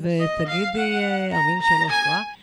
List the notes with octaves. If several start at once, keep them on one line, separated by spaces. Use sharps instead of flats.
D#5
F5
F#5
A#5
A#5
G#5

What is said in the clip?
ותגידי, אה, 43, את רואה?